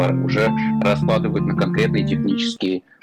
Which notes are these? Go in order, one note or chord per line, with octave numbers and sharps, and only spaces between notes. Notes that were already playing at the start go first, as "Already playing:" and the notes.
Already playing: C3
F3
D2
A3 A5
D2
D2
F3
D2
F3
F3
D2
G3
A#3
A#3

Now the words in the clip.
уже раскладывают на конкретные технические